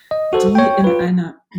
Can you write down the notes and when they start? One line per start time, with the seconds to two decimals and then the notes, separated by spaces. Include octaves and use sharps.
0.11 D#5
0.33 F#4 A4 C5
0.55 C#5 G5
0.84 F4 B4